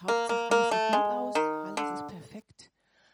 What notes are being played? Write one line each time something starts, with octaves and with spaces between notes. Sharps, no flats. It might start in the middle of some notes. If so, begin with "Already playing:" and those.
A#3
A#3
A#3
A3
G#3
D#3
D3